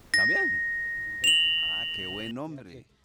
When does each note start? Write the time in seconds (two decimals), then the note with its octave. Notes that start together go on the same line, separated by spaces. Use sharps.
0.14 A#6
1.24 F7 F#7